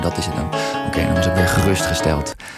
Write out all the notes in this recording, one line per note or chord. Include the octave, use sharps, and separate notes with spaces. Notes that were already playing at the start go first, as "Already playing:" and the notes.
Already playing: D#3 D#4 F#4
G#3 B3
D#3
A3 C#4
C#3 C#4
E3 G#3 C#4
C#3 E4
F#3 B3 G#4
D#3 B4
F#3 B3 E4
A2 D#4